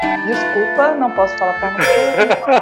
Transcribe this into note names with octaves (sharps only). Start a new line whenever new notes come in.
G3 D#4 A5
A3 F4 B4
A4
A#4 C5 F5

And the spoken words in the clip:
Desculpa, não posso falar forma